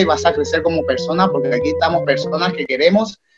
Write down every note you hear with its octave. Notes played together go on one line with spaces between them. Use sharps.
F2 G#4
A4
F2
A#4
F2 B4
F3
D3
F2
D3 C5
C5
F3 A#4
A#4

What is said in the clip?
y vas a crecer como persona, porque aquí estamos personas que queremos